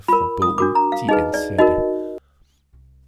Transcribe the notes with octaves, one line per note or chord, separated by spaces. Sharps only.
F4 A#4 B5
D#6
D4 F#4 A#4 D6
A#5
F5
D#4 G#4 B4 D#5
D5
D#4 F#4 A#4 D#5